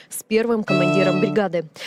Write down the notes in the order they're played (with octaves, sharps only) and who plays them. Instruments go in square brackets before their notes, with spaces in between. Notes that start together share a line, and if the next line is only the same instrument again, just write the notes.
[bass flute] D3 [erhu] E5